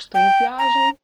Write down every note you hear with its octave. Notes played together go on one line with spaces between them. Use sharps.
G5
A#5